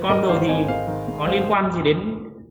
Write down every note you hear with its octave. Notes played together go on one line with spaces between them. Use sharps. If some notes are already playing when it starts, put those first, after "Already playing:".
G#2 A#4 D#5
D#3 C5 F5
G#1 D#5 G#5
G#2 C5 F5
D#3
G#2
G#3 C5 F5